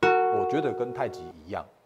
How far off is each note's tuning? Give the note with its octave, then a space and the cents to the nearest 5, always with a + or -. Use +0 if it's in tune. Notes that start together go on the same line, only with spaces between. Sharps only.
F#4 +0 A#4 -35